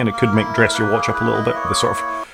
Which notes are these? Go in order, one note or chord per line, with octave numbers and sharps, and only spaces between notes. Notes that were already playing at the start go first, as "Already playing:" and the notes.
Already playing: A#3
A#4
E4
A#4
A#3 B4
G#4
E4 B4
D#5
A#3 C#5
E4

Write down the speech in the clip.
and it could make dress your watch up a little bit. The sort of